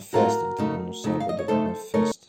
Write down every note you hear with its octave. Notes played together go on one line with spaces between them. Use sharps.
A2 F#3 A3 C4 F4 F#4 A#4
C#3 A3 D#4
C#3 A3 D#4
F5
D#5
C#5
C#3 A3 D#4 A4 C5
C#3 A3 D#4 A#4 C#5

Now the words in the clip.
festa, entendeu? No sábado, na festa,